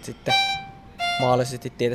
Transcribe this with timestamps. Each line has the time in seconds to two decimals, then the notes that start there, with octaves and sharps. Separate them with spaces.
0.29 G5
1.00 F5